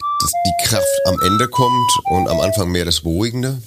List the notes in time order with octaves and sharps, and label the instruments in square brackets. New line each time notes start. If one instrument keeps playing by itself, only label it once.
[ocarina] D6
F5
C#5
E6
B5
G5
E5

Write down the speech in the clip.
die Kraft am Ende kommt und am Anfang mehr das Beruhigende.